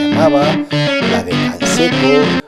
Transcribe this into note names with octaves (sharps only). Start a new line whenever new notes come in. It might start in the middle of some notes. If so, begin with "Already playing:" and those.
Already playing: D4
A2
E3 G3
D3 D4
C#4
F#3 A3 A#3
D3 B3
F#3 A3 C#4
B3
D3 C4
F3 G#3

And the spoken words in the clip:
llamaba, la de Canseco,